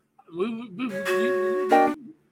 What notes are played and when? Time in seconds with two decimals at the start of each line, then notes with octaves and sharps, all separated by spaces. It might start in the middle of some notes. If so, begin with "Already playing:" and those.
0.91 C#5
1.06 F#4
1.71 D4 A#4 D#5 G5